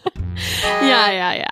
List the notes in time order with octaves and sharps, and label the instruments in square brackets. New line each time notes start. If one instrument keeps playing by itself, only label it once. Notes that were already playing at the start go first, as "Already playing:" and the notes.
[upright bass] A1 F2
[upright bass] F#3 [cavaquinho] G4 B5 [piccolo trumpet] G#4 [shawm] D#5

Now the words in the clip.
yeah, yeah,